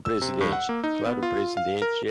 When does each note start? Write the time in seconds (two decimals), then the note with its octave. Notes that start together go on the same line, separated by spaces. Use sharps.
0.05 E6
0.22 C3
0.41 G2
0.53 F#5
0.69 A#3
0.84 D#4
1.06 B3
1.23 F4
1.57 F5
1.82 A#4